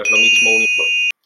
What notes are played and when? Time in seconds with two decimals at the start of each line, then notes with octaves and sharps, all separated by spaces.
0.05 D#7
0.16 F7
0.26 F7
0.36 D#7